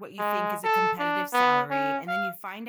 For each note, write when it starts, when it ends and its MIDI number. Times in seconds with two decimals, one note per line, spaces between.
0.19 0.57 56
0.64 0.92 69
0.99 1.25 62
1.33 1.61 59
1.70 1.97 61
2.08 2.28 77